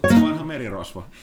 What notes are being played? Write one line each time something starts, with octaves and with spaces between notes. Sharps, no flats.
C#5
A#3
D#4